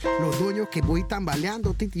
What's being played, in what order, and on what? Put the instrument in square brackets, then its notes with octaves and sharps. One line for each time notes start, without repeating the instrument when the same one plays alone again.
[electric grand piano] E4 C5 A#5 C6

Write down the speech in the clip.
los dueños que voy tambaleando, Titi.